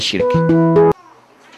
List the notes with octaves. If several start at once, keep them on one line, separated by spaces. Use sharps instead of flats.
B4
E3
E4
G#4